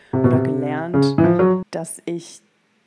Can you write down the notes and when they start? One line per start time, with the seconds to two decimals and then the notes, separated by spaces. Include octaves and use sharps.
0.13 C3
0.24 B2
0.33 C3
0.94 C#3
1.18 E3
1.24 F3
1.39 F#3